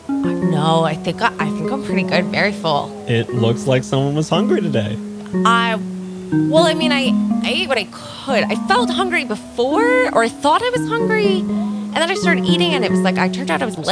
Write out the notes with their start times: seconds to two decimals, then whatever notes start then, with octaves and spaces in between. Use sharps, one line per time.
0.09 C#4
0.24 F3 F4
0.42 F#3 F#4
1.40 G#3 G#4
1.64 G#3 G#4
1.89 F#3 F#4
2.13 G#3 G#4
3.29 F#4
3.37 G#3 G#4
4.35 G#3 G#4
5.33 F#3 F#4
6.32 D#3 D#4
6.57 F3 F4
6.82 B3
7.06 G#3
7.31 A#3
8.30 G#3
8.54 A#3
8.79 B3
9.71 D#4
9.77 C#4
10.75 D#3 D#4
10.99 F#3 F#4
11.24 G#3 G#4
11.49 G#3 G#4
12.15 G#4
12.22 F#3 F#4
12.48 F3 F4
12.72 F#4
12.81 G#4
12.90 F#3 F#4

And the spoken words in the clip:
No, I think I, I think I'm pretty good. Very full. It looks like someone was hungry today. I, well, I mean, I, I ate what I could. I felt hungry before, or I thought I was hungry, and then I started eating, and it was like I turned out I was less